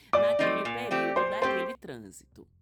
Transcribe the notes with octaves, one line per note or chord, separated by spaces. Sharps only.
A#2 D5 D6
F3 A3 C4 D#4
A#2
A3 C4 G4
A#2 C5 C6
A3 C4 G4 C5 C6